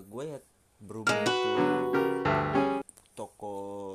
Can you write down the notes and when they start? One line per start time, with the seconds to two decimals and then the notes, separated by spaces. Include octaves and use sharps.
1.07 G#3 A#3 F6
1.26 F#4 B4
1.55 D3 F#3 B3
1.93 C#3 G4 A#4
2.25 D2 G2 A3
2.53 G3 C#4 G#4